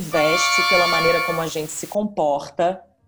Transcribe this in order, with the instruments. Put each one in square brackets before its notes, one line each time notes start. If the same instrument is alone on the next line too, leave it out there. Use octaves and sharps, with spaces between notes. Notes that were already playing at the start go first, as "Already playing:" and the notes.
[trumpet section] D5 F5 C#6 D6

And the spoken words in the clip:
veste, pela maneira como a gente se comporta,